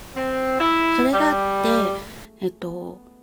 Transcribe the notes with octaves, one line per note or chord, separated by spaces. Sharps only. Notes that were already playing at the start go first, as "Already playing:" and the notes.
C4
E4
G3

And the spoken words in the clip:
それがあってえっと